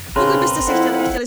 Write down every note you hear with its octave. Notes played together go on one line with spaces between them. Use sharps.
C#3 C4 A#4 B4 C6
F2 E4 F#5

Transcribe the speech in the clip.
Pokud byste si chtěli, chtěli